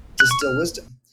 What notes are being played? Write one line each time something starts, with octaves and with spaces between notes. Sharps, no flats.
F#6
C#6
F6